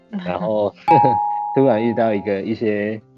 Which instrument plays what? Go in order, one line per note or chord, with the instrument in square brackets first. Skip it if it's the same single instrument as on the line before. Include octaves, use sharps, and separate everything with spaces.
[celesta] G#5 A#5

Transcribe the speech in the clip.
然后突然遇到一个一些